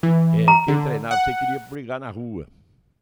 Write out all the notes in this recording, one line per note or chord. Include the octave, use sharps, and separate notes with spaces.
E3
A#5
D3
F#5